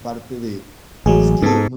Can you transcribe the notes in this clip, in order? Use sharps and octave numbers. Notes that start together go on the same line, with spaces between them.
A1 F#3 G#3 G#4
G#2 B3 A4